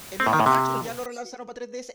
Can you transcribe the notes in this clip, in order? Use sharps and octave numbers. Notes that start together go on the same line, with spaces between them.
C4
A2
D#3
A2
C3